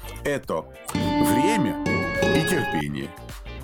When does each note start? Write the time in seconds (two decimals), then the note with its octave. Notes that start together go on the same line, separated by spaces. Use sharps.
0.95 D4
1.86 C#5
2.22 G#4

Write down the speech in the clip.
это время и терпение.